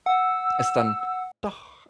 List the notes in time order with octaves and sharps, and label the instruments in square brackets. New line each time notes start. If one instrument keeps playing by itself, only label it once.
[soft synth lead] F#5 [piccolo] E6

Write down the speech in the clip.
Es dann doch